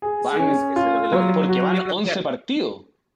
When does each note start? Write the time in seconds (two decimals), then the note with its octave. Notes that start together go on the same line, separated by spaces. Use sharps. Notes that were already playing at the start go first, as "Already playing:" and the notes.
0.02 G#4
0.39 C#4
0.76 F4
1.13 F#3
1.49 F#4